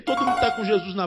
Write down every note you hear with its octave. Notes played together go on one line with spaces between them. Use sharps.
F5
C#6
F#5
F5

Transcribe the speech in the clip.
todo mundo que está com Jesus na